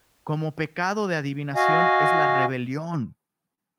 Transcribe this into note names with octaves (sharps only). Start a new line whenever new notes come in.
F#4 D#5 F5 G#5